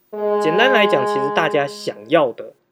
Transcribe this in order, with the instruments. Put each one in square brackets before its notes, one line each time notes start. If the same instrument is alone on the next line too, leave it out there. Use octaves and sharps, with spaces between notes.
[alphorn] G#3